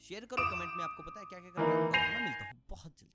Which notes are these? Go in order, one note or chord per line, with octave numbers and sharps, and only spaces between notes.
D6 D#6 D7 E7
E3 A#3 D#4
G#5 G6 A#6 C7 D#7 F7